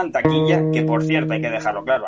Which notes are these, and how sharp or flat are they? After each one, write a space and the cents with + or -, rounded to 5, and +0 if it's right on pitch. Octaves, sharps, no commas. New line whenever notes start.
D#3 +15